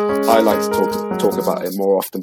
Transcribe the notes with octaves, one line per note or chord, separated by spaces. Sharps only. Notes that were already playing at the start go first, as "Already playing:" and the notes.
Already playing: G#3
C#4
A#4
G#3
A#4
G#3
F#3
F#3